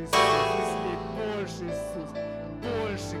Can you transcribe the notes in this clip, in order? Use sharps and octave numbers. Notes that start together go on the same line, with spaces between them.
G3 A3 F#4 G#4